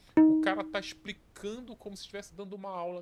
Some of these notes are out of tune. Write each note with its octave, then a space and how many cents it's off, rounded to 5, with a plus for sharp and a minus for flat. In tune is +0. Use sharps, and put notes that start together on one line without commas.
D#4 +15